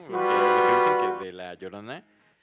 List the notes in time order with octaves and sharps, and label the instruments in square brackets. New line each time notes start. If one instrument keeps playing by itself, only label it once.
[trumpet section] G3 F4 B4 [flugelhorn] F#4